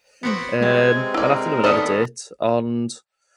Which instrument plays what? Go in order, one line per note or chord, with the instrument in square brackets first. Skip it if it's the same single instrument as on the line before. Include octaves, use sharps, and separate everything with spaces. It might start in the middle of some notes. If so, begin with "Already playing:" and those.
[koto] B3 C4 F#4
[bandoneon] C3 G#3 C4 [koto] F#3 [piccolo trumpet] G#6
[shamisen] E4 D5 [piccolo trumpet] A#4
[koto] D#3 B3 [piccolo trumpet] A4 [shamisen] D5 D#5